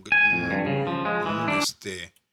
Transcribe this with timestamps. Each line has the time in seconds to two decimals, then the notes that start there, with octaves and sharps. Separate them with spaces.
0.12 G#5
0.32 F2
0.51 G2
0.66 C#3
0.87 F3
1.05 G#3
1.26 E3
1.48 D4